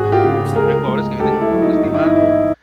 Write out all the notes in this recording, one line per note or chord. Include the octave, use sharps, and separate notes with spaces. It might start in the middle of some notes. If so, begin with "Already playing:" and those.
Already playing: G#1 F#4 G#4
F4 G4
C#3
C#2 G#4 A#4
G#3
D2 G4 A4
E4
F#3
D#4
G1 D#4
E4
D#4
E3 E4